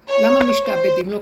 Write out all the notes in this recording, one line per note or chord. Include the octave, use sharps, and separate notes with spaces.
C#5
C5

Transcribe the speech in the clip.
למה משתעבדים לו?